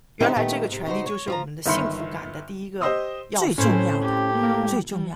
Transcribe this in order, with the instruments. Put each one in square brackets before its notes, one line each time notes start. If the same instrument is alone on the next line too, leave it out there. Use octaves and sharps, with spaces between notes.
[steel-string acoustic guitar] D3 G#3 C4 D#4 E4 G4
A#2 D#3 A3 B3 G4
G#2 C3
C#3 D#4 E4 F#4 C5
C#5
F3 F4 A#5
[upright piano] G1 D#3 E5 B5 C6 C#7
G4 C5 D#5 C6 D#6 E6
[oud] A2 C4 [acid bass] C#4 [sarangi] C5
[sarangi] G4
[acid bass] A#3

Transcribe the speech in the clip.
原来这个权利就是我们的幸福感的第一个最重要的，嗯，最重要。